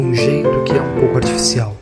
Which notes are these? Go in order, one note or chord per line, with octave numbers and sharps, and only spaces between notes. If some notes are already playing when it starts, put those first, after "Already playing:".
Already playing: F3
A3 D5
C3 C5
E2 B4
F3 A4
A1 F4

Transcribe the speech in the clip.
um jeito que é um pouco artificial.